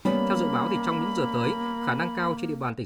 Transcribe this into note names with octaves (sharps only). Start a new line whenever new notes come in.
G3 A#3 B3 C#4 B5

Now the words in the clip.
Theo dự báo thì trong những giờ tới, khả năng cao trên địa bàn tỉnh